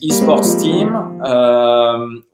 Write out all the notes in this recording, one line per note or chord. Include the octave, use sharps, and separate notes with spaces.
G3 A#3
G#3 C4
G3 A#3
F3 G#3
D#3
F3